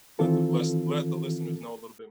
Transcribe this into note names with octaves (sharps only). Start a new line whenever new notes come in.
D#3 E3 C4 F4 A4